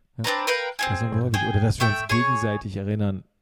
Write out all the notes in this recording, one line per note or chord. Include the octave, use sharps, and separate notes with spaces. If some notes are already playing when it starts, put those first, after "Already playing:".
C4 D4 B4 A#5
A#4 B4 F5 G5
C4 F4 G#4
G#4 G5
A3 E5 G5
G#4 C#5 C#6